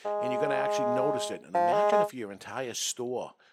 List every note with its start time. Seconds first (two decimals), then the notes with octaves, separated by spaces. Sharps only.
0.05 G#3
1.55 F3
1.73 G#3
1.92 G#3